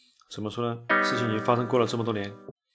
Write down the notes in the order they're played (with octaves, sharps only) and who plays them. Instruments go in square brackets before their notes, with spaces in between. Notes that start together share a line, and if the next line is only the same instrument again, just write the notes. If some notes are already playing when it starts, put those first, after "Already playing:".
[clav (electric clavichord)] G3 B3 D#4 C#5 D#5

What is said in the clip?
怎么说呢？事情已经发生过了这么多年，